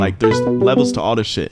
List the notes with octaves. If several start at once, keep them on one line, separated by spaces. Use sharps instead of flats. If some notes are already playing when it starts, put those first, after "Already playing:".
A4
B2 B4
B2
G3
B3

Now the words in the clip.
Like, there's levels to all this shit.